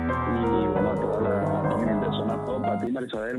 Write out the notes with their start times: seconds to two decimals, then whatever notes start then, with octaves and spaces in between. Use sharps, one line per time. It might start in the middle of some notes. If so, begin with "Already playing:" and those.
Already playing: E2
0.09 B2 C5
0.31 E1
0.43 A#4
0.53 F#3
0.75 G#1 B4
0.92 A#4
0.97 G#3
1.08 A4
1.20 G2 B4
1.41 D#3 C5
1.64 G#1 C5
1.85 G#3 E5
2.07 G#1
2.30 G#3
2.52 G#2
2.64 F5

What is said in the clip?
Y bueno, a toda, la, a toda mi gente de Zona Pop, a ti Marisabel,